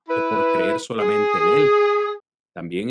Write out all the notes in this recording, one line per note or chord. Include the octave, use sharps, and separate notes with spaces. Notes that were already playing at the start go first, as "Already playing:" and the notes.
E4 B4
G#4